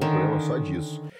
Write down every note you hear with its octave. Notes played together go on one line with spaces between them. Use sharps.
D3 D#3 C#4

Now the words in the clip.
um programa só disso.